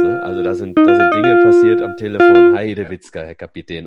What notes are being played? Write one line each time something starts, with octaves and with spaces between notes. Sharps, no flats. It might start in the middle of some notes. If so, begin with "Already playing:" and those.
Already playing: F4
D#4
F4
F4
D#4
F4
F4
F4